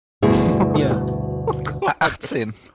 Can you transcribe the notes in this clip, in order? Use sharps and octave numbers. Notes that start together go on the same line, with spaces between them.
D2 G2 B2 E4 G#4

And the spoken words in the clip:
Hier, Ah, 18.